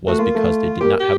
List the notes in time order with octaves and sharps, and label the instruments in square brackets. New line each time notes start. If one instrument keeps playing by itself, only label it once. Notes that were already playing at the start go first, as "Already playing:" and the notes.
[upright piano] A3 [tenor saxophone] F#4
[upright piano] A#3 [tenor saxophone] F4
[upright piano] A3
[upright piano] A#3 [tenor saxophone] G4
[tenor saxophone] G4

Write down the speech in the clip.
was because they did not have